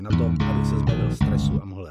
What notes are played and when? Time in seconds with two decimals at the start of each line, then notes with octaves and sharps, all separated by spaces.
0.10 E2 G#2
0.39 C#2 G#2 C#3
0.86 A#1 B2 D#3
1.20 G1 C#2